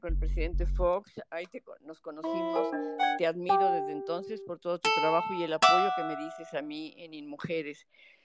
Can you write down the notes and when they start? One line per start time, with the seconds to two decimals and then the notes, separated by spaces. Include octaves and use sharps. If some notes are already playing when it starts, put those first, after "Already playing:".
0.09 F#1
0.53 F#1
2.24 E4 C5 C6
2.55 A#4 C5 G#5
2.72 D4 D#5
3.00 D5 F#5 G5
3.49 G4
4.85 A4
5.62 E5 F#5 D6